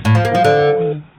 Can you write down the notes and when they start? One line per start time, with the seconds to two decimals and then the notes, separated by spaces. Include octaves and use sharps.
0.05 A2
0.15 F3
0.25 A#3
0.35 F3
0.45 D3